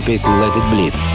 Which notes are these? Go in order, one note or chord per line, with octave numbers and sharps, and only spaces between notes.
D4 G4 C5 A5 B5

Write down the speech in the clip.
песен «Let It Bleed»,